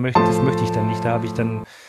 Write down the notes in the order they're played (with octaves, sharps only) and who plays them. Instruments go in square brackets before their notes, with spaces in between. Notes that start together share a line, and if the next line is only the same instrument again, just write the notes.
[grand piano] A2 F3 A3 A5 C6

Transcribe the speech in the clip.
möchte, das möchte ich dann nicht. Da habe ich dann